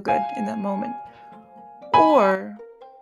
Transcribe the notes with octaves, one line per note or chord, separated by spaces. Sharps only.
F5 G#5
G#5 B5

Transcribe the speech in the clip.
good in that moment? Or